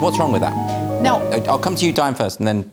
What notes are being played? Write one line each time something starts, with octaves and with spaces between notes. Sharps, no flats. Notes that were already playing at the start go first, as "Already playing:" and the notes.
Already playing: G#2 D#3 A5
F#3 A#5
A5
G#2 G#5
G#5
G#2 F#5
D#5
D#3
C#5
G#2 D#5
D5
F#3 C#5